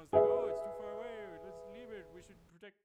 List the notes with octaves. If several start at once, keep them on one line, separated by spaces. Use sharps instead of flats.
G#4 B4 E5